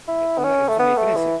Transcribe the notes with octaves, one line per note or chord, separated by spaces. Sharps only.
E4
B3
C#4
A3
B3
A3
E3